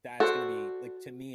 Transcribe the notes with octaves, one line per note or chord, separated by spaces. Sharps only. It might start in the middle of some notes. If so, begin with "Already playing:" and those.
F#4 A4 C5 D5